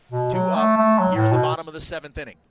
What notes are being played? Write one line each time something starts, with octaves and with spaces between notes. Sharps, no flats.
B2
F#3
A3
A3
F#3
A2
B2